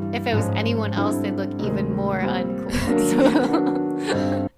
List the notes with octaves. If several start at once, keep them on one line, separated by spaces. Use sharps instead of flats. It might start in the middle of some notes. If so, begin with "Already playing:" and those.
Already playing: G2 E3 G3
G#2 F3 G#3 C#4
D3 G3 C4 E4
D2 C3 D#3 G#3
A#2 G3 C4
D#3 F#3 A#3 D4
D#3 F#3 B3 D4 F#4
G2 D3 G3 C4 D#4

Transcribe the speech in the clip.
if it was anyone else, they'd look even more uncool. So,